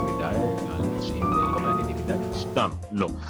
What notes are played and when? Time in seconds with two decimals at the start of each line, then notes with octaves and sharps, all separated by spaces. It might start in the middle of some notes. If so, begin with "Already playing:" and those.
Already playing: A2 F3 A#3 C#4 C#6
0.36 A2 F3 A#3 C#4
0.79 A2 F#3 B3 D4
1.22 A2 F#3 B3 D4 D6
1.32 D#6
1.43 C#6
1.53 C#6
1.64 A#2 F#3 A3 D#6
2.07 A#2 F#3 A3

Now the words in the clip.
מדי, על נושאים אה, לא מעניינים מדי, סתם, לא.